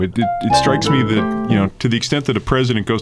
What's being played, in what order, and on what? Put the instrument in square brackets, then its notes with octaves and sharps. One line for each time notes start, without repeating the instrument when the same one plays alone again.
[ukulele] F5
[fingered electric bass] C2 [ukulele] C5 D5 G#5
[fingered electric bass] A1 G#2 E3
[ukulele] D4 A4 B5
[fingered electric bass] A3 [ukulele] G4 C5
[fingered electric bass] A1 E3 G3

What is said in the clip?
It, it, it strikes me that you know to the extent that a president goes